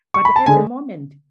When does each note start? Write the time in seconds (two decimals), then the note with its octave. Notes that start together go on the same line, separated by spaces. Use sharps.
0.14 C#6
0.25 B5
0.36 A5
0.46 D3 G#3 G#5